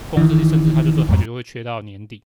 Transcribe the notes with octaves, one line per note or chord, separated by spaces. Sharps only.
D#3 E3
F2 G#2